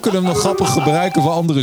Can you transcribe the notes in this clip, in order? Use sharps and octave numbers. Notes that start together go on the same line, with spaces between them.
F#5
G#4
F#4
G4
G5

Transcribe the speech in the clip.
kunnen we hem nog grappig gebruiken voor andere